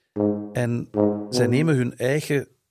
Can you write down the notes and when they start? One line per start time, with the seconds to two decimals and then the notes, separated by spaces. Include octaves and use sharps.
0.17 G#2
0.95 G#2
1.33 B2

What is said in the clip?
En zij nemen hun eigen